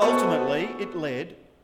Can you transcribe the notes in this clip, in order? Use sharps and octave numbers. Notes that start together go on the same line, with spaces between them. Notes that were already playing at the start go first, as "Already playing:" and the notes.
B3 F#4 G#4 A4 C5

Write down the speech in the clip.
ultimately it led